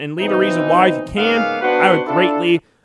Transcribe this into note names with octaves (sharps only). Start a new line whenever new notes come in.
B2 E3 C4 D#4
G#2 C#3 A#3 B3 F5
B3 D4 F#4 B4 C5 F#5
D4 E4 F4 A4